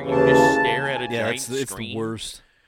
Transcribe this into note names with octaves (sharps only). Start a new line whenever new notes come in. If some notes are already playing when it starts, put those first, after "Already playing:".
Already playing: D#2 C#3 E3
A5
G#5